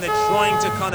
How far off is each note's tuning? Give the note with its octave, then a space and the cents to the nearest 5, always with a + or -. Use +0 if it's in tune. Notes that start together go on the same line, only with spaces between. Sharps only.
G#4 +40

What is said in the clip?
they're trying to kind